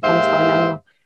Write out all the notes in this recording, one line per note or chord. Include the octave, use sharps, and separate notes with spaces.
D#2 G#2 G4 C5 E5 F5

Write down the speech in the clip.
estamos hablando